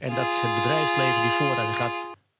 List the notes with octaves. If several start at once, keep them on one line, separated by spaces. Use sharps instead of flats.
F4 G#4